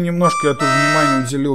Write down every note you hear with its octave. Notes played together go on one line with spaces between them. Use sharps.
D6
D#4 E5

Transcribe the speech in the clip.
немножко я тут внимание уделил